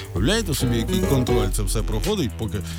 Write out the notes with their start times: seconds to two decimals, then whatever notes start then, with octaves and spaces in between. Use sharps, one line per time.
0.59 G2 D#3 F3 A#3 C4
0.88 F#3
1.03 F#2 G#3 A3 G4 A#4 C#5
1.28 E2 B2 D#3 F#4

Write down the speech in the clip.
Уявляєте собі, який контроль це все проходить, поки